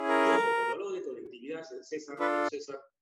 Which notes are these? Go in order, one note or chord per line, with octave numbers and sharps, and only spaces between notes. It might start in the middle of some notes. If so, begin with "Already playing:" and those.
Already playing: C#4 E4 G#4
A#4
D4 F4 A4 B4